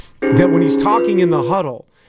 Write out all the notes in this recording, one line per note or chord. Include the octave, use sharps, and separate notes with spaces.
C#4 D#4 G4 G#4 C5
F4 B4